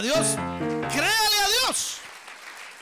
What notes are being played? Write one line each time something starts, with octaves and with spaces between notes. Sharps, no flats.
C#3 A3
F2
D#3 A#3
C#2